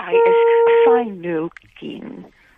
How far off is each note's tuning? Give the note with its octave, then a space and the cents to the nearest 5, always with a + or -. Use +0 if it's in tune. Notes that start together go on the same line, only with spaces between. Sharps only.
A#4 -10